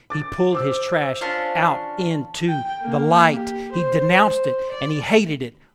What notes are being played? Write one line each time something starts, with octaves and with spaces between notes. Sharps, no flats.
D6 A6
C5 D6 E6
C#4 D4 F4
G5
A#3
G4
C5
C5
D5